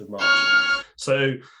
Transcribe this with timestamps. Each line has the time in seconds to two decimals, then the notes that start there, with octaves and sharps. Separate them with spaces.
0.19 C#5 F6